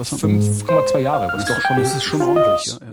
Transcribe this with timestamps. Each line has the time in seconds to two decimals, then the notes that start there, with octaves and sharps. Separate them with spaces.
0.24 G#2
0.69 C5
1.13 F5
1.29 F6
1.47 G#6
1.65 G5
1.77 G4
2.20 F4
2.36 D#5